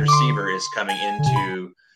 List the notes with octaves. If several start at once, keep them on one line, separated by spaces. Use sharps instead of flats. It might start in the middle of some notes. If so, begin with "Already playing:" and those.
Already playing: D3
D6
C6
G#5
D3
C3 G#5
B5